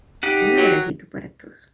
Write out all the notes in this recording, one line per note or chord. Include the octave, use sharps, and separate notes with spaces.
D#4 G4 F#5
F#3